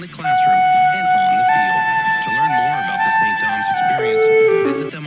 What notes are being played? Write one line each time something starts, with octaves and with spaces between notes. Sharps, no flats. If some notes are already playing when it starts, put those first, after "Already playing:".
F#5
A5
F#5
G5
A5
G5
G5
F#5
A4
G4
C#4